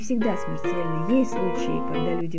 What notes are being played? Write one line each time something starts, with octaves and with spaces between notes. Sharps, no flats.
G#4 A#4 C#5 B5
F4 A#4 D5 D#5
A#5
A#3 B4
C4 F4
B3 A4 B5 C#6